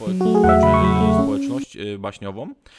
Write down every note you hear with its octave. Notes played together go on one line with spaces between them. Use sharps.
F#3
F#4
A3
G#4
E2 F#5
E5
C#3 B5
C#6
F#3 B5
A3
C#4